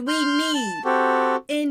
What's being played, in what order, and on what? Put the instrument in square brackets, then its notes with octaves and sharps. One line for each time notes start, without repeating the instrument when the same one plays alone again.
[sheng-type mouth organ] C6 F6 G6
A5
C4 F#4 G4 A4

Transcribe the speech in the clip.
we need in